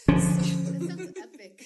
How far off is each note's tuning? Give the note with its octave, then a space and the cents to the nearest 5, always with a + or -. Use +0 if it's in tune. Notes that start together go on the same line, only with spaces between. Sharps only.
D3 +0 F3 +0 C#4 +0